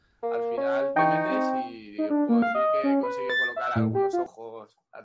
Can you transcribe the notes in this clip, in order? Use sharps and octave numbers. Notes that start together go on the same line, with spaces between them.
A#3
C#4
E3 D#4 G5 C#6
C4
D#4
D4
A#3
F5
D#5
C#4
B4
A6
E5
A2
G4
F4